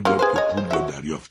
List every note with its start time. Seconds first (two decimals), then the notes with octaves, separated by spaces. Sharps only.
0.05 F#3 A#3 F4
0.19 G#4 B4 C5
0.36 C#5 D#5
0.57 C5
0.71 F#4 E5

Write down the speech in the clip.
داد که پول را دریافت